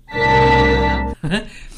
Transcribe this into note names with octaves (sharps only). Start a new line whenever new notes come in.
C2 A2 D4 A#4 A5 B6